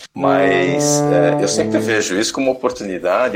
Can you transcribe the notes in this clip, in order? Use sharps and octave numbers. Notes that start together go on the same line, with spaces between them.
C#3
D3
A2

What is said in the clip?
Mas é, eu sempre vejo isso como oportunidade.